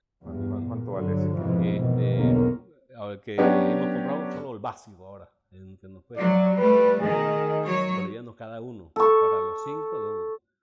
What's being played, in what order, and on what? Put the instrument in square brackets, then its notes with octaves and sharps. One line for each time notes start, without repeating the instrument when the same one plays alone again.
[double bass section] E2 G2
A#2
G2 D3 F#3
C2 F2 G#2 B2 E3 F3
B2 D#3 E3
B1 E2 D3 D#3 A#3 C#4
[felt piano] F#3 B3 C#4 D4 G4
[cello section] F#3 [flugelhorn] D5
[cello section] G3 A3 [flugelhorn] B4
[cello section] D#3 [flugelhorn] G#4
[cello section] F#3 C#5
[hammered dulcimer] A4 C#6